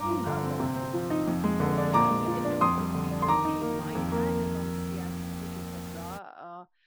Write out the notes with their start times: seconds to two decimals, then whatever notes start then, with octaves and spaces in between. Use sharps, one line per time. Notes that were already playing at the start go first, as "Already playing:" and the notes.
Already playing: G2 A#5 D6
0.10 F3
0.27 D3
0.43 C4
0.60 C3
0.76 C4
0.93 F3
1.10 D#4
1.28 F2
1.44 G#3
1.60 D3
1.78 D4
1.93 A#2 A#5 D6
2.10 G#3
2.27 F3
2.45 D4
2.61 F2 C6 D#6
2.78 G3
2.94 D3
3.11 D4
3.22 C6
3.28 D#3 A#5 D6
3.45 D#4
3.61 A#3
3.79 D#3
3.95 F2
4.12 A#3